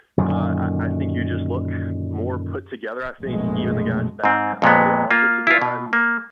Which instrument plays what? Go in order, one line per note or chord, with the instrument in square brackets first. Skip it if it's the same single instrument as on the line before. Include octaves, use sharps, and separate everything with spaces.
[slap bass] F#2 A#2 D3 D#3
[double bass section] A#1 F#2 B2 G#3 A3
[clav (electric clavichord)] G#2 C4
F2 A#2 G#3 B3
A#3 F4
E4 F4
B2
A#3